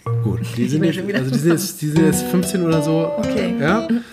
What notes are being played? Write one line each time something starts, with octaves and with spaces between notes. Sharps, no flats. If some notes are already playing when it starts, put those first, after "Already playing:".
A#2
F#3
B3
E5
D4
C4
A#3
E4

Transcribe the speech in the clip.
Gut, die sind, jetzt, also die sind, jetzt, die sind jetzt 15 oder so. Okay. Ja.